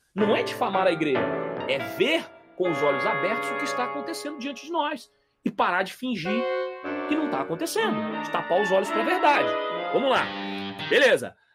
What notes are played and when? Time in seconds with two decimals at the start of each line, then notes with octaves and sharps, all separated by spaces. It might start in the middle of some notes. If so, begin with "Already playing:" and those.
0.18 A2 C3 D4
0.74 F3 G4
1.15 F#2 C3 E3 A3 C#4 D4
1.57 B1 A#5
1.79 E4 F5
2.65 G2 C#3 D4 G#4 C#5 F5
6.25 F#4 C5
6.84 F#2 D4
7.80 D#3 A3 D#4
8.13 D4 A#5
8.54 C#4 A5
8.85 D4 E4 F4 E5 A#5
9.31 D4 G#4 B4 D#5
9.73 F3 G#4 F5
10.17 G2
10.80 D#3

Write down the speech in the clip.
Não é difamar a igreja, é ver com os olhos abertos o que está acontecendo diante de nós e parar de fingir que não está acontecendo, de tapar os olhos para a verdade. Vamos lá. Beleza.